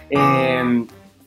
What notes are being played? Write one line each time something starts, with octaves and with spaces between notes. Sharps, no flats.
E2 D6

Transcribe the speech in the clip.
em,